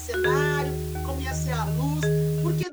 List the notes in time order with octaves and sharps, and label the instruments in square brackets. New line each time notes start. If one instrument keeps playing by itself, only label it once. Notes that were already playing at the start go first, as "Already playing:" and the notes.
Already playing: [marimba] D#2
F#4
D#3 G#4
D#2
D#2
D#3
D#3
D#3 G#4
D#3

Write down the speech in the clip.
cenário, como ia ser a luz, porque